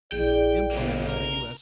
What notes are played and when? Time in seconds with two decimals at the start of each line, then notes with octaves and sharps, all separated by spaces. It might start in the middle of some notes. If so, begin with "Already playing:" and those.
0.12 A#1 E4 G#4 D5 G5
0.71 G1 C#2 B2 A#3
1.08 A#4